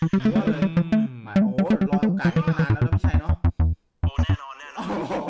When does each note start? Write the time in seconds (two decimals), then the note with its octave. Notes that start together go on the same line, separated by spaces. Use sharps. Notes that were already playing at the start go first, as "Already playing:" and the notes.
0.02 E3
0.13 G3
0.25 A3
0.35 A3
0.47 A3
0.62 G3
0.77 F3
0.92 A3
1.36 G3
1.42 A3
1.47 G3
1.58 G3
1.70 A3
1.81 G3
1.92 G3
2.03 A3
2.09 F3
2.14 G3
2.25 F3
2.36 E3
2.47 E3
2.59 E3
2.70 A2
2.81 B2
2.92 G2
3.04 F2
3.14 E2
3.29 E2
3.44 F2
3.59 E2
4.03 F2
4.18 E2
4.29 G2